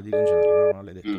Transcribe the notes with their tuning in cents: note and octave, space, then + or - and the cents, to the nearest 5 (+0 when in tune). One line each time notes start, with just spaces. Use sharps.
G#4 +35 D5 +20